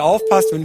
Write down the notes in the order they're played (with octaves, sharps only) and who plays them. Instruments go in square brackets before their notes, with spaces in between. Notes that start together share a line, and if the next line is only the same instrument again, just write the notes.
[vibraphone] A4